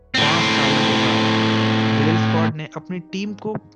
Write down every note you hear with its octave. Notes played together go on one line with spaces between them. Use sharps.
A2 C4